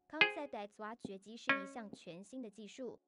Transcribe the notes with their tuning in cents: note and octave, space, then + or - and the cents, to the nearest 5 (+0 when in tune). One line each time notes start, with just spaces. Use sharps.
G#4 +0 C5 +0 G5 +0
C#4 -20 D#5 -45